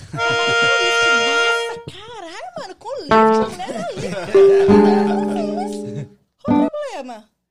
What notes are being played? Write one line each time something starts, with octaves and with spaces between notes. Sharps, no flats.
A#4 D#5 F5
A3
G4
G#3 D4 G#4
B3 D4